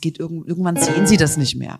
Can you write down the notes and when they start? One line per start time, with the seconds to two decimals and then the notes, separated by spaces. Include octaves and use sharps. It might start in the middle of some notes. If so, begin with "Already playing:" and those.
0.76 C#4
0.81 E3
0.87 D#3